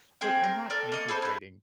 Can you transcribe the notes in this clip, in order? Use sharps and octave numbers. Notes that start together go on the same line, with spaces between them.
A#3 C4 G#4 G5
A#4
A4 A#4 D5
A#3 D#5 C#6
G#4 A4 B4 C5
E4 F#4